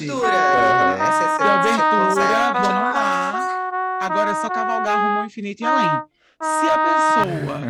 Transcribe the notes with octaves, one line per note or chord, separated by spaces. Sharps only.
F#4
D#4
C#4
D#4
C#4
B3
C#4
F#4
F#4
D#4
F#4
G#4
D#4
D#4